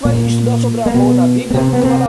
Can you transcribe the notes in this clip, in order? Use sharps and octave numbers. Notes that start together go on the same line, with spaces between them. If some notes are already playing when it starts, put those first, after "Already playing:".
A#2 A#3
A#3
B2 B3
B3
C3 C4
B3
C3 C4